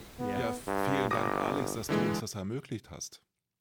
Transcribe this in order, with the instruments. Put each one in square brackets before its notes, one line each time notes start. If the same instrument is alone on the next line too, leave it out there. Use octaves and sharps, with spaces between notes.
[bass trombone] B3
G2
[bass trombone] G1 [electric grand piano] D6 D#6 A#6
[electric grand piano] D3 E3 G#3